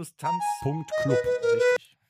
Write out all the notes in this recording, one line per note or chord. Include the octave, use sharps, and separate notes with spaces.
A#5
G#5
D#5
B4
B4
A#4
B4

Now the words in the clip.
Club. Richtig.